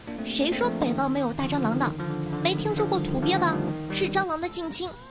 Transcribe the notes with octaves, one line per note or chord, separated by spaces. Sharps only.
A#3 D4
A3 C4
A#3 D4
A3 C4
F3 A3
D#3
D3 F3
D3 F3
D#3
D3
D#3
D3 F3
D3
D3
D#3
D3 F3
D#3 G3
D#3
D3 F3
F3 A3
D#3 G3
D#3
D#3 G3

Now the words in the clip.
：“谁说北方没有大蟑螂的？没听说过土鳖吧？是蟑螂的近亲，